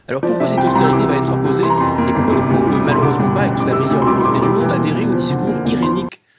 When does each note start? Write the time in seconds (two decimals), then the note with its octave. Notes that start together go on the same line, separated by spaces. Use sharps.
0.23 F3 D5
0.40 C3 E5
0.58 C2 G5
0.67 C6
0.75 C2 A#5
0.84 E6
0.93 E3 D6
1.10 C3
1.28 C2
1.45 C2
1.63 E3 C6
1.70 A#5
1.78 F2 C6
1.98 A#3
2.15 G1
2.32 C3
2.50 D2
2.67 G3
2.85 E1
2.91 C6
3.02 D3 D6
3.20 G2
3.38 A1
3.55 A1
3.60 D6
3.73 C3 E6
3.90 D2 E6
4.02 C6
4.07 G3 D6
4.21 C6
4.25 E1 D6
4.34 C6
4.42 G3 D6
4.60 E3
4.77 A#3
4.95 E2
5.12 F3
5.30 D3
5.47 A#3
5.65 E2
5.82 F3 C6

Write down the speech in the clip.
Alors pourquoi cette austérité va être imposée et pourquoi donc on ne peut malheureusement pas, avec toute la meilleure volonté du monde, adhérer au discours irénique